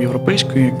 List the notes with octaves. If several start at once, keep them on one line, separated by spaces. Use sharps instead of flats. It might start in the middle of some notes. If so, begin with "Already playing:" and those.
Already playing: C3 E3
G5
A2 F3 G#3 G#5
A5